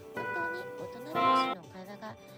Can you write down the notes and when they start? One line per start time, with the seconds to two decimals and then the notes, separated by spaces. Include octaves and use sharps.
0.17 B4
1.15 C4 F4 A#4 E5